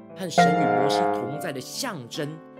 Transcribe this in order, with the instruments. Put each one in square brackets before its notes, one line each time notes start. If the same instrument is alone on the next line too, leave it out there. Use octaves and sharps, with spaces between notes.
[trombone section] G#2 [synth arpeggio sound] F3 A#4 A#6 [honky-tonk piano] F5